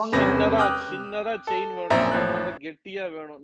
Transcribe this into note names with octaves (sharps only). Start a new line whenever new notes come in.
E1 C3 C#4 B4 A#6
G5 D6 D#6 F6 F#6
A4
A#1 F#2 C4 C5 E5 A#5
A1 F3 F#6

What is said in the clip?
சின்னதா சின்னதா செயின் வேணும் சார் நல்ல கெட்டியா வேணும்.